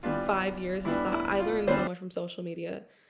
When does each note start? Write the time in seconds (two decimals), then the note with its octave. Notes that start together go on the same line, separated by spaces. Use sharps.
0.03 E3 G3 B3 D4 F4
0.85 E3 G3 B3 D4 E4
1.12 E4
1.40 F4
1.67 E3 G3 B3 D4 C5